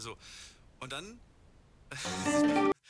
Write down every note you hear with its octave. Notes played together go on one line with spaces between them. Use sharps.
F#2
D4
A3 C#4
G4